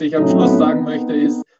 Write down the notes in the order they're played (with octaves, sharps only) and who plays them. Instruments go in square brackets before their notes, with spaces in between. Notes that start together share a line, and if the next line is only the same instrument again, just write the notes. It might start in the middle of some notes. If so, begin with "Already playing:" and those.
[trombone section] A2 F#3 A3 C#4 [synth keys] D#4
[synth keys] C4
B3
B3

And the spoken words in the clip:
ich am Schluss sagen möchte, ist,